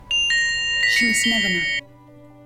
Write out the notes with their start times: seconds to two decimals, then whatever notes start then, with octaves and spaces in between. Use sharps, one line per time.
0.11 F7
0.30 A#6
0.83 B6
0.96 C#7
1.24 G7